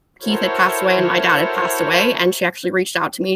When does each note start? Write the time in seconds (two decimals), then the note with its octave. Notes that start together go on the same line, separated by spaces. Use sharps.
0.22 E4 F#4 A4 A#4 C5 C#5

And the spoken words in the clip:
Keith had passed away and my dad had passed away. And she actually reached out to me.